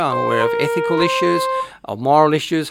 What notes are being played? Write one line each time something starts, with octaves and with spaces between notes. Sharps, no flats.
C5
A#4
C5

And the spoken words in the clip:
I'm aware of ethical issues, of moral issues.